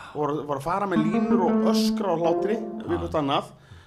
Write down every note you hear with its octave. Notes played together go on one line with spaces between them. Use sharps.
A3
A#3
A#3
A3
F3
G3
A3